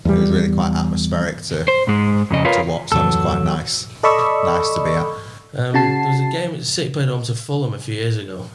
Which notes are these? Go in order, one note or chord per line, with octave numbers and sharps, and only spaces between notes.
E2 G3
C5
G#2 G#3
F2 C#3 D#5
F4 A#4 B4 C#5 F5
D1 F2 E3 F#3 A4
A4 D5 D#5 B5 C#6 E6
C#3 F#4 A5 C7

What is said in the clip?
It was really quite atmospheric to to watch. That was quite nice, nice to be at. Um, there was a game that City played home to Fulham a few years ago,